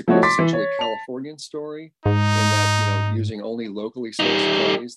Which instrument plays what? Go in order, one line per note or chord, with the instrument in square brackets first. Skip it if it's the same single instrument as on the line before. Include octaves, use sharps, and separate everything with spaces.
[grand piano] F3 A3 E4 F#4 C#5 D#5
C6 D6 A6 B6
E3
C#5
A5 F7
[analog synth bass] G#2 [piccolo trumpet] D#4
[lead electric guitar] G3 D#4